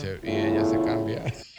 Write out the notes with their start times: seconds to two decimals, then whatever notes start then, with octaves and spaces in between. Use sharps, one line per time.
0.24 E2 A2 C#3 A3 E4 F4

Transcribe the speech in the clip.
se- y ella se cambia.